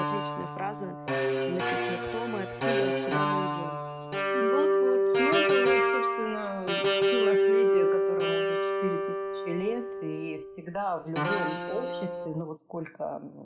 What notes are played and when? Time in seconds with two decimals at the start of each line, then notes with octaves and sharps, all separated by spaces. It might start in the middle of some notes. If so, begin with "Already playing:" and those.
Already playing: D3
1.08 C3
1.59 A#2
2.61 C3
3.11 D3
4.12 G3
5.14 A#3
5.32 G3
5.49 G3
5.65 A#3
6.67 G3
6.84 G3
7.01 G3
8.20 G3
11.16 D3
11.25 F3